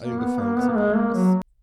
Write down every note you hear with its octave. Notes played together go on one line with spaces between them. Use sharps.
A#3
B3
A#3
B3
A#3
G#3
A#3
F#3